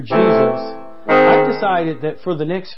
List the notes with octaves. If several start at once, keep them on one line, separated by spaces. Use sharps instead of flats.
C3 E3 A3
G#2 D#3 G#3 C4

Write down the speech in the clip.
Jesus, I've decided that for the next